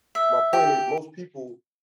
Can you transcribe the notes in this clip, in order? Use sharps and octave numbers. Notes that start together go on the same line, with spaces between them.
E5
G4